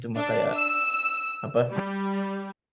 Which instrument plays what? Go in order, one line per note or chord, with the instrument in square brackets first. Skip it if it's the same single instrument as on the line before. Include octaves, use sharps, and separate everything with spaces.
[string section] D4
E6
G3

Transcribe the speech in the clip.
cuma kayak apa?